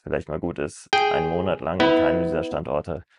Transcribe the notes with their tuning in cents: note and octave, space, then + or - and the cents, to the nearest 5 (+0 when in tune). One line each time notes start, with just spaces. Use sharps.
G#4 +0 G5 +0
B3 +20 E4 -25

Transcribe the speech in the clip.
vielleicht mal gut ist, einen Monat lang in keinem dieser Standorte